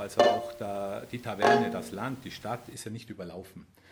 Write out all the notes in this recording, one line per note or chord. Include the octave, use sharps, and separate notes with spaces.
F4 D5
F3 A#3 G#4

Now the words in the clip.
Also auch da, die Taverne, das Land, die Stadt ist ja nicht überlaufen.